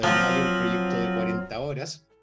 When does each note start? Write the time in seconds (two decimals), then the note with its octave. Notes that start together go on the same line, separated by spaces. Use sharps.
0.03 F3 F#3 C4 F4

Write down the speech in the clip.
de mayo, el proyecto de 40 horas,